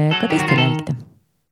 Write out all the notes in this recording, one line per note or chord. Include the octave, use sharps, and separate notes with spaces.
F#3 A4
D#3 G4
F#4
D#3 F4
A4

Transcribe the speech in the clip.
ka teistel jälgida?